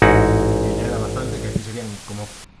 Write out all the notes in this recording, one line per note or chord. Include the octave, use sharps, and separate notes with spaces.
A1 G#2 D#4 E4 F#4 F#5